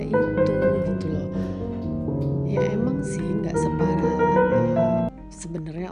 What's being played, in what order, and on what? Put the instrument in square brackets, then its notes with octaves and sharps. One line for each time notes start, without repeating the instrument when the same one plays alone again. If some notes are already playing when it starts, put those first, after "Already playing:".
Already playing: [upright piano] G#1 F3 G#3
G#2 B4
G#1 C5
F#2 C5
F#2
F#2
F#2
A#3
D#2
C#3
F3
G3 B4
G#1
G3
E3
D#2 A#4
F#3 A#4
B3 A#4
A#4
F#3
B4
A#2 C5
F3 E5